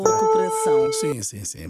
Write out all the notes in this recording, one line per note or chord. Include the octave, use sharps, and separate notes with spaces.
A4